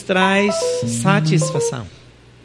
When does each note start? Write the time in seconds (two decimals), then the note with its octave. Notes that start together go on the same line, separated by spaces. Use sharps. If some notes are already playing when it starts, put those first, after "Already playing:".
0.22 B5
0.49 E5
0.62 B4
0.82 A#2
1.05 D#3
1.26 D#3
1.42 C5
1.55 A#4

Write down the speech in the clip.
traz satisfação.